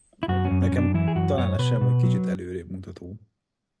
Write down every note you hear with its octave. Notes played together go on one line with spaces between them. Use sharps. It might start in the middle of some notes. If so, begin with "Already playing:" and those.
E4
F#2 F#4
C#4
F#2
C#4
F#2
D4
E3 E4
G#4
F#2 F#4
F#2 C#5
B2 B4
B2
F#3